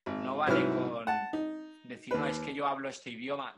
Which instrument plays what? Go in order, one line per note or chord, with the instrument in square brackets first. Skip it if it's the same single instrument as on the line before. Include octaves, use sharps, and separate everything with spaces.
[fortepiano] G#1
C2 G#2 F#3 E4 B4 F6
F#5 A5
D#4
D#2 B4